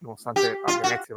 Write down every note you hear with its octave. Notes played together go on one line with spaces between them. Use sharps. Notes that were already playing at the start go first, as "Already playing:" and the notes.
G4
F4
F#4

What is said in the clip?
nonostante a Venezia